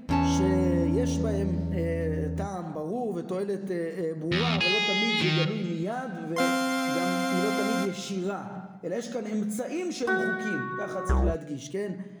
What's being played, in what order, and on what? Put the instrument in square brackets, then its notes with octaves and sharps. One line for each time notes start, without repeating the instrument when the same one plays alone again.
[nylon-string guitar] E2 C#4 A5
[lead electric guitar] E2
G#4
D#3
[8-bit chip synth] C4 F5 C6
[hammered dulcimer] F#4
[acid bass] C2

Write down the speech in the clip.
שיש בהם טעם ברור ותועלת ברורה אבל לא תמיד זה גלוי מיד ו... גם היא לא תמיד ישירה, אלא יש כאן אמצעים שהם חוקים, ככה צריך להדגיש, כן?